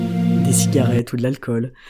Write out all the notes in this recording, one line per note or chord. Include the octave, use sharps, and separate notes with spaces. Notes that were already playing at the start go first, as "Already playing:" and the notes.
Already playing: A2 F3 A#3 F5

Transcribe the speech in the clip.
des cigarettes ou de l'alcool.